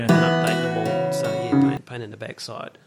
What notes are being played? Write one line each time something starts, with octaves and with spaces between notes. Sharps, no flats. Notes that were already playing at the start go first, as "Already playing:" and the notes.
E3 B3
F#4
C#3
F#4
C#3